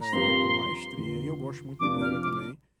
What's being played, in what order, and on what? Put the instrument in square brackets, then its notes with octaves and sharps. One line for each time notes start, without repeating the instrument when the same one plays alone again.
[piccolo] A#5
[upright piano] G2 F3 C4 G4 A#4 [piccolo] C6
[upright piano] F1 F2 D3
[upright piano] F1 F2 C3 F3 D4 [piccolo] D6
[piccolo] F6
D6